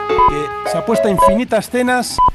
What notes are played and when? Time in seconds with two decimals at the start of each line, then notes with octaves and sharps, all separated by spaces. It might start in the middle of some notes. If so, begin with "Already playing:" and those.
Already playing: G#4
0.09 F#4 A4
0.66 D#5 F#5
0.94 C#5 E5
1.22 C#5 E5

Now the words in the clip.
que se ha puesto a infinitas cenas,